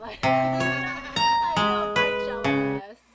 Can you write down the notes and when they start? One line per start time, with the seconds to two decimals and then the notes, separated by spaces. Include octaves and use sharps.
0.23 C3
0.60 C#5
1.16 A#5
1.56 G#3
1.96 B4
2.44 C#3